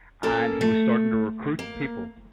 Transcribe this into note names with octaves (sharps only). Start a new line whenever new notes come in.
A#3 C#4 A4 A#4
A3
A#3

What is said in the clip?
and he was starting to recruit people,